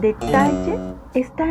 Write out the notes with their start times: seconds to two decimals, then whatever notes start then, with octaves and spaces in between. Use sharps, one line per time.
0.22 A#2
0.28 D3
0.34 G2
0.40 C#3
0.46 F#2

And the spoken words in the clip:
detalle está